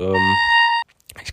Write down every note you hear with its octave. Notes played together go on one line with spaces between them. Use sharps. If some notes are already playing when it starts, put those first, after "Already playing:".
A#5